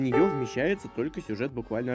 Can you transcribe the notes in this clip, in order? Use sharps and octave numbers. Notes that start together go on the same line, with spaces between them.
G4 A4